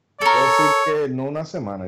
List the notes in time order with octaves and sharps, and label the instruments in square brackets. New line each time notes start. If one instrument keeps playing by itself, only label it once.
[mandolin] A4 A#4 [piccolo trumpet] C#5